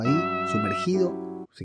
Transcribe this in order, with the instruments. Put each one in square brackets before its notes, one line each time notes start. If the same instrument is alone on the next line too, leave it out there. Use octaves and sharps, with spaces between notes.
[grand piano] G2 F#3 C#4 F#4 [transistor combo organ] E5
[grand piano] F#3 C#4 E4 G4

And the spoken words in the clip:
ahí sumergido. Se